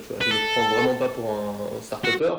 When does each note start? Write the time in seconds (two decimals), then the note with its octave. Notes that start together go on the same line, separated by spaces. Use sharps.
0.21 B4
0.31 A4
2.04 F#4